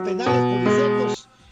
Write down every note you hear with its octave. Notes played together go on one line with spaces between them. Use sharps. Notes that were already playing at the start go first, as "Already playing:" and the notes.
Already playing: F#3
B2
G#3